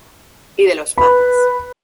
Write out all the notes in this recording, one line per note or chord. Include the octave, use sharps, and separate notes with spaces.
B4 B5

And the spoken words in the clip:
y de los padres.